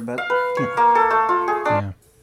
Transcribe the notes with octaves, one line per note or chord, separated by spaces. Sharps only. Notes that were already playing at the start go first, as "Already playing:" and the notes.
F5
B4
C#5
A#3
A4
A3
F4
G#4
D4